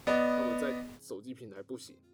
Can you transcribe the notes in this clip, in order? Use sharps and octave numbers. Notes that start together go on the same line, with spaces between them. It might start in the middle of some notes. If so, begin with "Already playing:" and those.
B3 D5 D#5